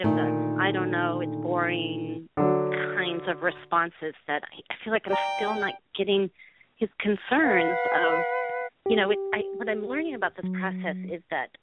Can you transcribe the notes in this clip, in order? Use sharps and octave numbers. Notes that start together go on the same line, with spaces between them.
A#2 D3 D#3 A3
D3 F#3
D5 G5 A#5
B4 F5 F#5
G4
F#3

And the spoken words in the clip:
of the I don't know, it's boring kinds of responses that I, I feel like I'm still not getting his concerns of you know it I what I'm learning about this process is that